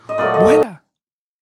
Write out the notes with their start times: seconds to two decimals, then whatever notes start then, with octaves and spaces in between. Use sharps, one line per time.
0.09 D#5
0.18 A#2 F#3 A3 D5
0.34 D#5